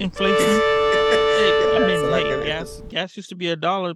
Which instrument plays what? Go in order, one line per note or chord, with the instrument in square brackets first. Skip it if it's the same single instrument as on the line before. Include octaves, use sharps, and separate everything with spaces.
[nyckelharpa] A4 D5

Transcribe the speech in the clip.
inflation. hey, yeah, I mean, so like hey, gas gas used to be a dollar.